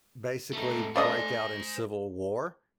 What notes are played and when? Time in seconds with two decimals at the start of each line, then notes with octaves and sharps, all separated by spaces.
0.53 A3 D#4
0.96 A3 C5 D5 D#5 G#5